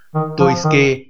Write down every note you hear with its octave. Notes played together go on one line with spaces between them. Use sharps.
D#3
F3
D#3